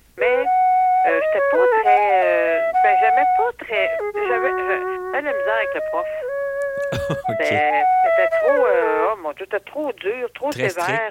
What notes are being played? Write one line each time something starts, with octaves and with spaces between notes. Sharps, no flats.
B4
F#5
C#5
D#5
C#5
B4
A4
F#5
G#5
F#5
D#5
E5
F#5
E5
G#4
G#4
F#4
C#5
D#5
B4
C#5
F#5
E5
F#5
G#5
F#5
E5
E5
D#5
C#5
B4
A4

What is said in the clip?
Mais euh, j'étais pas très, euh, ben, j'aimais pas très, j'avais, j'avais de la misère avec le prof. OK. C'était trop, euh, oh mon Dieu, c'était trop dur, trop Très sévère.